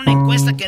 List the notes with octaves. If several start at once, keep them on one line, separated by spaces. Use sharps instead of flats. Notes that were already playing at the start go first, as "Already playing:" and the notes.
C#3